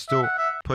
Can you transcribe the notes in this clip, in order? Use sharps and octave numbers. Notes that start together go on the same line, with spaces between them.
E5
F#5
E5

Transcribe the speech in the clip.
stå på